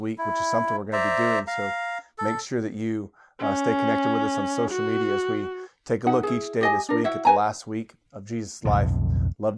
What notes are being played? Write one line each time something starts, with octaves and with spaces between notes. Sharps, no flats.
E4
C5 D5 E5 A#5
F5 A#5
A4
C#4
F#4
D#4 E5 F#5
E4 G#4
G4 D#5 G#5
D4 A#4
E4 F#4 E5 F#5
B4 G#5 A#5
B1 F2 A2 D3